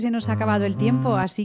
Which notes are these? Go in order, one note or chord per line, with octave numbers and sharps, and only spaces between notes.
G#2
C3